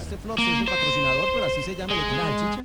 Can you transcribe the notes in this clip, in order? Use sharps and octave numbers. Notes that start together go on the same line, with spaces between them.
A#3
C5
G#3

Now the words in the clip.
Quiste Flores es el patrocinador, pero así se llama el equipo. ¿Una salchicha?